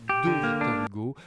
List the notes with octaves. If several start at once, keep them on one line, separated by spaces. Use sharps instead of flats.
G4
D3
A#3
D4